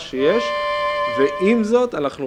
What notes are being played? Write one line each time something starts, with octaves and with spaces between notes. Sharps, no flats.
D5 C6